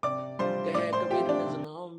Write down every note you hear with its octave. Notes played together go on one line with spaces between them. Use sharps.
C3 D5 D6
G3 D4 F4 C5 C6
A2 D5 D6
C5 C6
A3 C4 F4 G4 G5
D4 D5
C3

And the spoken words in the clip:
कह कबीर निज नाम